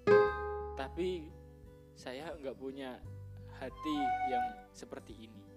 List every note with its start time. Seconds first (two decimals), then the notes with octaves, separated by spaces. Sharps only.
0.07 G#4 C5
3.71 C6
3.94 F#5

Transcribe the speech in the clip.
Tapi saya nggak punya hati yang seperti ini.